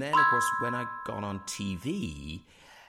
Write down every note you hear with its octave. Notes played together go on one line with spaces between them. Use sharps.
B5 C6 E6 G#6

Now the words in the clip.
then, of course, when I got on TV,